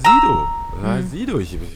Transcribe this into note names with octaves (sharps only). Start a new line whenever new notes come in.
A#5 E6